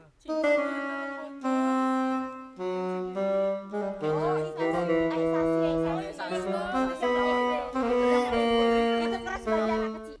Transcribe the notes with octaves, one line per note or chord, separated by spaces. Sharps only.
D#4
D4
C#4
C4
F#3
G3
G#3
G3
D#3
E3
F3
E3
E3
F#3
G3
C4
B3
C4
A#3
B3
A#3
A3